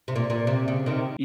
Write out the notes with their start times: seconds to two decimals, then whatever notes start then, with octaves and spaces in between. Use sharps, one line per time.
0.08 C3
0.16 A#2
0.30 A#2
0.47 C3
0.68 C#3
0.86 C3 D#3